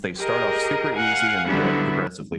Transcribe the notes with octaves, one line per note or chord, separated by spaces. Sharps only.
G4 G#4 A#4 D#5
F5 F#5 G#5
D3 F#3 G3 B3 E4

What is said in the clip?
they start off super easy and they get progressively